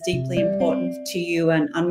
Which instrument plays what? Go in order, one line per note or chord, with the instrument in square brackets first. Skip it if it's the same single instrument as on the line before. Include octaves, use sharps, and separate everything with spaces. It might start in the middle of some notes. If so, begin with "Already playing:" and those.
Already playing: [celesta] E5
[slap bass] C3
[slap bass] G3 [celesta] D5
[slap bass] C4